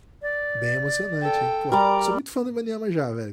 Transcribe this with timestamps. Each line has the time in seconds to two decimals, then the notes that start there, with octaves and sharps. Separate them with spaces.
0.22 D5
1.22 A4 G5
1.72 G3 A#4 D5 A#5 D6